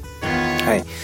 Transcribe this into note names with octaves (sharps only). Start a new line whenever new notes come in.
D#3 B3 F4 B4 C#5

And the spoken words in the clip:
はい、